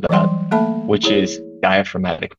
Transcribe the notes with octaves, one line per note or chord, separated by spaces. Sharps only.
E3 F#3 G3 D5 G5 C6
A3 A#3 A4 E5 A5 B5
E4 G#4 C#5